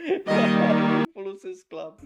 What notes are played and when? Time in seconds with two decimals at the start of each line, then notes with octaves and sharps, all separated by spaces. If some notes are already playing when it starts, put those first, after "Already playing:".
0.27 D#3 G3 A#3 D#5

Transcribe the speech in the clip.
Că folosesc clap.